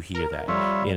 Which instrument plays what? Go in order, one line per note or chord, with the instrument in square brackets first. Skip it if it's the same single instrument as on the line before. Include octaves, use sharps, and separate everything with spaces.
[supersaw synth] A#4
[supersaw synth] F2 [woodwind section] G3 [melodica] F4 C#5 E5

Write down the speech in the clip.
hear that in